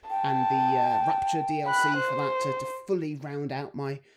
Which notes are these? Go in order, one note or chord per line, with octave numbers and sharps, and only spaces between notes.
G5 A5
B5 F#6
C5